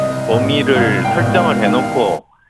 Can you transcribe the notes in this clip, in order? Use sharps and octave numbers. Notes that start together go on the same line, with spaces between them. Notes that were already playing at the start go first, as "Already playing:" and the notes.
Already playing: C2 D#5
B2
C2 F5
G5
B2
F5
D#3 F5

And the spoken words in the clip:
범위를 설정을 해놓고